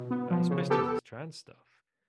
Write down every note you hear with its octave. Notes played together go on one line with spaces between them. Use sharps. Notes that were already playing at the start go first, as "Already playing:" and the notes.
Already playing: B2
B3
F3
C#3
B3 G4 A4